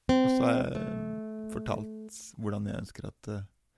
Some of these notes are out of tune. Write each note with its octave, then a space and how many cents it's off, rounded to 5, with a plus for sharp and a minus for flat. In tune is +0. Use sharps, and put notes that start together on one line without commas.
C4 -20
A3 -20